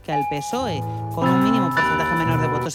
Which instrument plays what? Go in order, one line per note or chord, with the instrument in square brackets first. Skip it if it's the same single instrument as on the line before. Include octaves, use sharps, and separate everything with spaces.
[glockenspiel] G#5
[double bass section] E2 A2
[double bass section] C3 [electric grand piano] C4 [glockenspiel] B5 E6 A6
[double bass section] D#2 [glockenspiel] B5 D7 [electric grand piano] F#6 A6
[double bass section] D#2 B2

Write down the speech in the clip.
que al PSOE con un mínimo porcentaje menor de votos.